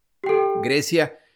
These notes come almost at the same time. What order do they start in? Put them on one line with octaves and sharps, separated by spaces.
G4 G5 A4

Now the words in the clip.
Grecia